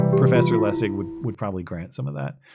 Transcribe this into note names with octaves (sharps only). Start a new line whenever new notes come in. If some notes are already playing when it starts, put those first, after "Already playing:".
Already playing: C3 E3 G3
G4
F4
F4
E4